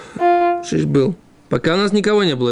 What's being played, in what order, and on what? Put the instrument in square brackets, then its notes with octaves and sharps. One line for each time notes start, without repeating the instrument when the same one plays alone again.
[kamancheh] F4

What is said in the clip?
Шиш был. Пока у нас никого не было.